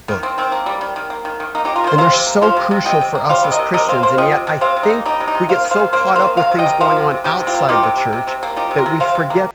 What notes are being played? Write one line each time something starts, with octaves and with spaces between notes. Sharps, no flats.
D#3
D#3 C4
D#3 C4
A#3
G3
D#3
D#3
A#3
D#3
D#3
A#3 D#4
A#3 D#4 G4
F4 A#4
D#3 G4 C5
C3 C5 F5
C3
A#3
F3 C5 F5
C3
C3
C3 D#5 G5
C3
A#3
G3 C5 F5
C3
A#4 D#5
C3
C3 A#4 D#5
C3 C5 F5
A#3 C5 F5
F3 D#5 G5
C3
C3
C3 C5 F5
C3
D#4
A#3
G3 D#4
C3
D#4
C3
A#3 C5 F5
D#3
C5 F5
D#3
A#3 C5 F5
A#3
C5 F5
D#3
C3 C5 F5
C3
D#5 G5
A#3
F3 C5 F5
C3
C3
C3 D#4 G4
C3
C4 F4
A#3
F3 D#4 G4
C3
C3
C3
C3
A#3
F3 D#4 G4
C3
F4 A#4
C3
C3 C5 F5
C3
A#3